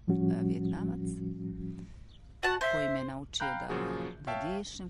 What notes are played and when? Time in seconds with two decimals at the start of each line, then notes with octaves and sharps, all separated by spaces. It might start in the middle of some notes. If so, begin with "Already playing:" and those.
0.08 A2 F3 G3 C#4 F#4
2.43 F#4 F#5 A5
2.61 C5 E5
3.40 F5 G5 A#5 B5 F#6 G6
3.69 A#2 C#3 F3 F#3 F#4 G#4
4.27 C#5 E5 F5 G5 A5